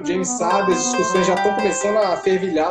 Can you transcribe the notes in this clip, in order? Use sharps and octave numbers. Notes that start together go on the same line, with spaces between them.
D4
C4
B3
A3
G3 C5
B3
C5
B3
C5
A3
F#3
G3 G4
G4
C5
G4
G4
G4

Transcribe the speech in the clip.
o James sabe, as discussões já estão começando a fervilhar